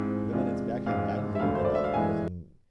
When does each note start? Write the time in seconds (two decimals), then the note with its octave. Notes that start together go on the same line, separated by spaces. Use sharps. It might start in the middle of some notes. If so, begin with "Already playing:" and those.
Already playing: G#2 G#3 C4 E4
0.33 E2 C3 G#3 D4 F4
0.86 A1 G#2 G#3 F5
1.35 E5
1.40 E1 D2 D3 F5
1.55 C5
1.65 D5
1.75 E5
1.84 F5
1.93 A2 E3 G#3 G#5